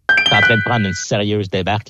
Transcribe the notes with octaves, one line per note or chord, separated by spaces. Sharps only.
G6
D7
G7
B6
F#6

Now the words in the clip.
en train de prendre une sérieuse débarque.